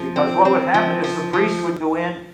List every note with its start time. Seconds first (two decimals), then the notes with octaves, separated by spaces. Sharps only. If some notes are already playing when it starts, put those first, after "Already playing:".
Already playing: F3
0.16 C4
0.45 C4
0.74 F3
1.04 F3
1.33 F3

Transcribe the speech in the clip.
Because what would happen is the priests would go in